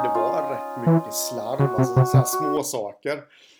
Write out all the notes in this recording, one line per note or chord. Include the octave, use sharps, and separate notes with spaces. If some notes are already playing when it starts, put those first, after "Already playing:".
Already playing: C#4 D#4
F4
E3
C#3 F#4
C3
C3 F#4
C3
F#4